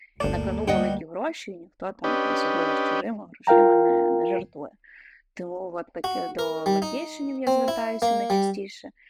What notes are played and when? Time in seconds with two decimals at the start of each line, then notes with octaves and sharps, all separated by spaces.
0.20 G1 D2 A2 A#3 D4 D5
0.67 G2 G3 D#5 F#5 G5
2.04 C#4 D4 G4 B4 D#5
3.47 F4 A#4 F5 G5 A#5
6.04 F#4
6.39 A#4
6.66 G3
6.82 D#4
7.47 C4
7.68 E4
8.02 A#3
8.30 G3